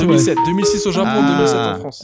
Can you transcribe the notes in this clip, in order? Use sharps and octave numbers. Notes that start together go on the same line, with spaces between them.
E4
A#5
G#4
A3
C#4
A4